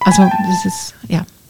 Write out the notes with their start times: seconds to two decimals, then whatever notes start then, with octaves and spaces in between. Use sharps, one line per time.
0.01 B5
0.11 G#5
0.21 G5
0.31 A5